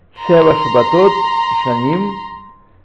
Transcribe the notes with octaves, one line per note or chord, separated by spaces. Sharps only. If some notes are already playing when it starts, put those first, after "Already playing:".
A#5 C6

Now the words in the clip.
шева шабатот шаним»